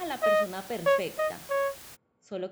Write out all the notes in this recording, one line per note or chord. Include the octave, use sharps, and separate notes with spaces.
D#5
C#5
D#5
C#5